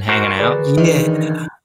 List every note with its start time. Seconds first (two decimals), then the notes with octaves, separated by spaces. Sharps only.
0.08 F#4 A#4 C5
0.40 D3 G#4 B4 D5
0.77 D#3 E3 D4